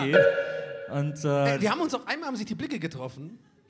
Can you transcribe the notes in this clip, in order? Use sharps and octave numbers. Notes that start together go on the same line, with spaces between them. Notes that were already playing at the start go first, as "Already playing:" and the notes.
A#4 B4 C#5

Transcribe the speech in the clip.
er geht. Und äh, Äh, wir haben uns auch einmal haben sich die Blicke getroffen.